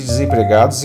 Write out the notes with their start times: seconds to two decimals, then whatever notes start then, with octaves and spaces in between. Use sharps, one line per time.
0.09 F2 D5
0.30 G2 F5
0.51 G2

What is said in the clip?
desempregados